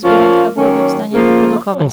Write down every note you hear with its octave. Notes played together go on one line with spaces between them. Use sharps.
F3 A#3 C#4 F4
D#3 F#3 A#3 C#4
C#3 F3 A#3 F4